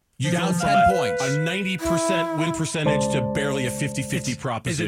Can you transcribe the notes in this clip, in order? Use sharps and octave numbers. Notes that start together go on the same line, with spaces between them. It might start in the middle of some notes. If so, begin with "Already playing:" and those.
F3
F5
B4
E4
C2 C#3 G#3 C5 D5 A5